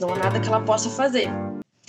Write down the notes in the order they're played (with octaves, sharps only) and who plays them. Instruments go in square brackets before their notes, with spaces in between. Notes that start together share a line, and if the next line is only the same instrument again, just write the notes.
[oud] D3
C3
A#2
[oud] A2 [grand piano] D3 G3 A#3 F4
[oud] G2 [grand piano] D3 G3 A#3 F4